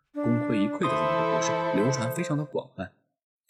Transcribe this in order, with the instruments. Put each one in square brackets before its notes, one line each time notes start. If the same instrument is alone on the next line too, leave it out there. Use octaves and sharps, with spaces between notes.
[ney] D4
[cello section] E3 E4 A4 [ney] C5 [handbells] C6 D#6